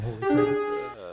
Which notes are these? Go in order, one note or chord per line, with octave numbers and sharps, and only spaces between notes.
G4
D4
G#4